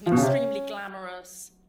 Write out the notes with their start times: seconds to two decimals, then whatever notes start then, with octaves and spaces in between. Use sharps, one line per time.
0.06 F3
0.12 B2
0.17 C#3
0.22 C3
0.28 C#4